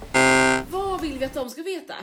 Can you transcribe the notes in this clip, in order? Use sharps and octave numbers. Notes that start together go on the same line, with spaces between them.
C3